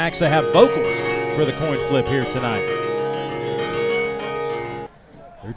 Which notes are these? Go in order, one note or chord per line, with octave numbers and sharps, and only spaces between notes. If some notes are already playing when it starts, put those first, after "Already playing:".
Already playing: C#3 C#5
F#3
A#2 A#4 D#5
G#3
C#3 A#4 D#5
F#3
A#2 C#5
A#4
F#3 G#4
F#4 A#4
C#3
G#3
C#3 A#4 D#5
F#3 F#4 A#4
C#3 C#4
F#3
C#3 C#4 F#4
F#3 D#4 G#4
C#3 F#4 A#4
F#3 G#4 C#5
A#2 A#4 D#5
G#3
C#3
F#3
A#2
G#3
A#2 A#4 D#5
G#3 G#4 C#5
C#3 C#5 F#5
G#3
C#3 A#4 D#5
G#3
A#2
G#3